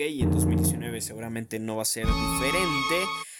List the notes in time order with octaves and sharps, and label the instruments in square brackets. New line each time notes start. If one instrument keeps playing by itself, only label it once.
[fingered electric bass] F2 D3 D#3
[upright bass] E3 C#4 [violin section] A4 C#6 D#6